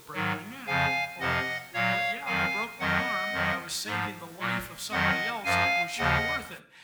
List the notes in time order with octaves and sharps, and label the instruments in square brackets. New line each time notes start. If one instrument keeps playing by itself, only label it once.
[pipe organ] G#2 D#3 F#3
F2 C#3 F3 F5 G#5
F2 C3 F3 D#5 F#5
A#2 F#3 C#5 F5
F2 D#3 F#3 F5 G#5
F2 D#3 F#3 D#5 F#5
F2 D#3 F#3
G#2 F3
A#2 F#3
F2 D#3 F#3 D#5 F#5
F#2 F3 F5 G#5
D#2 C#3 F3 D#5 F#5